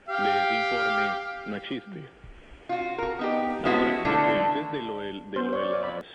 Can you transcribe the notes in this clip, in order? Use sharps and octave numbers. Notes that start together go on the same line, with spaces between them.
G4 F5 G5
F4 F#4
F#4 A#4
B3 D#4 G4
F3 G#3 B3 C#4 E4 F#4
D3 A3 E4 F4
B3 C5
C#5 D5
B5